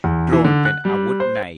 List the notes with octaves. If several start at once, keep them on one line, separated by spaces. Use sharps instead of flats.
E2
E3
D3
F#6
G3
C5